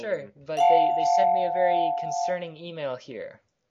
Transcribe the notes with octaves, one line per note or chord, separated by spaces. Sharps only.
F5 F#5 A5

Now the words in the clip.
sure, but they, they sent me a very concerning email here.